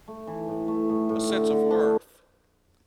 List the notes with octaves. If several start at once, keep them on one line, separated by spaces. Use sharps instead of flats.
A3
E3
A2
A3
A2
A2
D3
D3
D4